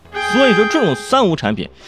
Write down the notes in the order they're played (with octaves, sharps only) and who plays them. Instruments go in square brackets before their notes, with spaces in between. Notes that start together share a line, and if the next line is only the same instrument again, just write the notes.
[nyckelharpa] G#4 G5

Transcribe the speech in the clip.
所以说这种三无产品，